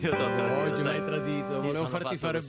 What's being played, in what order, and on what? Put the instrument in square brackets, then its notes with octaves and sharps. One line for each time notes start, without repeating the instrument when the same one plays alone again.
[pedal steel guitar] G3 G4 B4 C5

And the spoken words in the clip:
Io t'ho tradito, Oggi mi hai tradito, volevo farti fare così.